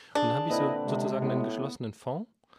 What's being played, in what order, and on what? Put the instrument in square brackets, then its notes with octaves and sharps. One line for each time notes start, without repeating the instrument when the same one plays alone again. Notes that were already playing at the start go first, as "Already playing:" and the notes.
[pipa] D4 [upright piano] G#4
[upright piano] A#2 C4 B4 [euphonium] D3 [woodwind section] E4 D#5
[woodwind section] C3 G#3
[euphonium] A2 [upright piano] B3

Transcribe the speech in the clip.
dann habe ich so sozusagen einen geschlossenen Fonds,